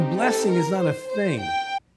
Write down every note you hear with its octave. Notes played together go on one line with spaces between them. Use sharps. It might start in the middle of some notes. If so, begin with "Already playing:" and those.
Already playing: C4 D#4 G4
A4
A#4
C5
C5
G5